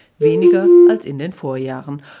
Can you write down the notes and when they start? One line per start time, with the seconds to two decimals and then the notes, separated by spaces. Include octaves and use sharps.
0.21 A4
0.42 F4
0.62 F4